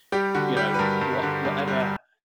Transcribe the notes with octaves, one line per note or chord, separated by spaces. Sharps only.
G3 G4
D3 F#4
G3 G4
B4
G2 A#4
G2
D3
G2
G3